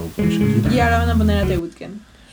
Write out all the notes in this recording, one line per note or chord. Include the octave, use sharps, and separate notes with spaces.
E3 G#3
A2 C#3 G#3
C2 F#2 D3
E2
C#2 F#3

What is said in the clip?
Con Shakira. Y ahora van a poner a The Weeknd.